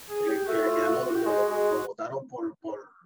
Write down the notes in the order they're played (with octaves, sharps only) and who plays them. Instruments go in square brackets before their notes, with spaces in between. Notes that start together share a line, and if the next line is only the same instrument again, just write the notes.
[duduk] G#4
G4
[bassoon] A3 [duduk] F#4
[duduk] E4
F4
F#4
F#4
G4
[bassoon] G#3 [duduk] F#4
[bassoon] G#3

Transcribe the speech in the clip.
que, que lo, lo, votaron por, por